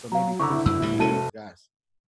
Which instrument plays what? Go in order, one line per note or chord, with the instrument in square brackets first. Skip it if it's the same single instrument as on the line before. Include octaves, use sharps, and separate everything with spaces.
[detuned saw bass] F#3 [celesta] F5 A#5
[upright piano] F#1 D3 A#5 [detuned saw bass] E4 [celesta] C#6 D6 E6
[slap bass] F#2 [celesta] E6
[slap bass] D2 A2 G3
[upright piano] F1 A4 [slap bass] G#3 A#3 C#4 [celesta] F#4 A5 D#7